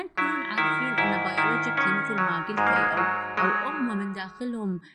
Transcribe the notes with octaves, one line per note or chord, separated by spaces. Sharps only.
F#3 E4
D#3 E4
G#2 E4
D#3 E4
D#3 C#4
F#3
G#2 G#3
A#3
G#3
F#3
F#3 G#3